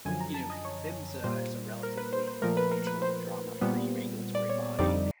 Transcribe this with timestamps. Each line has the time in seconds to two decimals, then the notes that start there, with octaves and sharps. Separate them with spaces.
0.05 F#2 D3 F3 G#5
0.21 A#5
0.34 A5
0.50 D#5
0.65 C#5
1.24 A#2 G3 A#3 C5
1.83 A#4
1.98 B4
2.13 C5
2.28 C5
2.42 A#2 F3 A3 A#4
2.57 B4
2.71 A#4
2.87 B4
3.02 C5
3.61 A#2 G3 B3
4.35 D5
4.49 C#5
4.79 F2 D3 G3 C4 D#4 D5